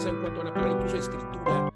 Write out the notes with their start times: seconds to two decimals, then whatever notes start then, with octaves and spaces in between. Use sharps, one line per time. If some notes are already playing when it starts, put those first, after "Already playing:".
Already playing: A2 G3 B4
0.55 B2 G3
1.46 D3 G3 C5 C6